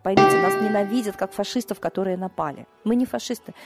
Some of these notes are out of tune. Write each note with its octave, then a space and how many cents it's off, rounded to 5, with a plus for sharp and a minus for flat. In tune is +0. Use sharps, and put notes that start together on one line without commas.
G4 -5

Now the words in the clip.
Поймите, нас ненавидят как фашистов, которые напали. Мы не фашисты.